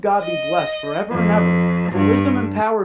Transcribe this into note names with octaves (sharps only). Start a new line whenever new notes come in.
D#5
F2
G2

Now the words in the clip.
God be blessed forever and ever. For wisdom and power